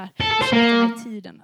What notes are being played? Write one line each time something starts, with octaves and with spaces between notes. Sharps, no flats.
A4
A4
C5
A#3